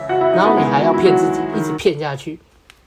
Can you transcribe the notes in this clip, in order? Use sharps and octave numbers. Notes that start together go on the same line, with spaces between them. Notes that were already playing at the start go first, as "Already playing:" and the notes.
Already playing: C#2 C#3 E3 E4 E5
F#4 F#5
E4 E5
D#4 D#5
B3 B4
E2 D#3 G#3 G#4
F#4
E4
F#3 F#4
D#3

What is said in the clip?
然后你还要骗自己，一直骗下去